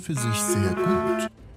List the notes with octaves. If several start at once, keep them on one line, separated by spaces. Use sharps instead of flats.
G#3
F4
F#4
A3 F#4
F#4
F4